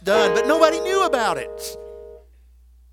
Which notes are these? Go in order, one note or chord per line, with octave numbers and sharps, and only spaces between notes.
G#3 A#3 D#4 G#4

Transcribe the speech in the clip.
done, but nobody knew about it?